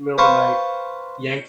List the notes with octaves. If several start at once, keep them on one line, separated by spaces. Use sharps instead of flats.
B4 C5 F5 A5 C#6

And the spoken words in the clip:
middle of the night, yanked